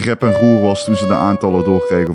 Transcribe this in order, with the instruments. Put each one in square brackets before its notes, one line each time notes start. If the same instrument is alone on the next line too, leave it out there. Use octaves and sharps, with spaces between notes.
[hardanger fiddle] D5
C#5
B4